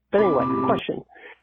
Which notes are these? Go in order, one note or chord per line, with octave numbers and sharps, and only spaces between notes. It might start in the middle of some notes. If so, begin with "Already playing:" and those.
C3 B5 D6
C3
B5 D6
G#3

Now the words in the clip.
But anyway, question.